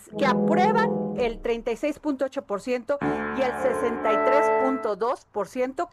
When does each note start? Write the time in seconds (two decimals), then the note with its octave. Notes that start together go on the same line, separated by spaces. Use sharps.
0.13 D#2 G#2 E3 F#3 G#3
3.01 D2 D3
3.56 F#2 F#4 C5
4.04 C#4 D4 A4 E5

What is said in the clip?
que aprueban el 36.8% y el 63.2%